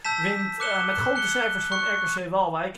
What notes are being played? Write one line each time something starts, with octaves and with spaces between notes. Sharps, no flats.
A5 E6 G6 B6 E7
D6 F#6 C#7 E7 G7
F#6 C#7 G7
C#6 F#6 C#7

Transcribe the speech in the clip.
wint eh, met grote cijfers van RKC Waalwijk.